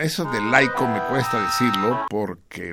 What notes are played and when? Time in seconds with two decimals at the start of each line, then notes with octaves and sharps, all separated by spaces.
0.24 G#3 D#4
0.59 B4 C5 D#5
0.74 B3 E4 G5
1.21 G5 A#5 D#6 E6
1.90 A3 C#4 E4